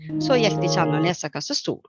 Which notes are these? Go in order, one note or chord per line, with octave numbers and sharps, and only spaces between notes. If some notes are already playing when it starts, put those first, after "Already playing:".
Already playing: D#3
D#4
G#3
F4
D#3 G#4
A#4
A#3 G#4 C#5
C#3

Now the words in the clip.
så gikk det ikke an å lese hva som sto.